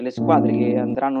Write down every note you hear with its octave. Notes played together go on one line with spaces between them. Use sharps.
A#2 A3 D4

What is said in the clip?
le squadre che andranno